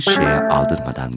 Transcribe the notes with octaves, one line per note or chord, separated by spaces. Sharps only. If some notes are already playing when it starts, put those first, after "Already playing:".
G3
C#4
A3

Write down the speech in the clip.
şeye aldırmadan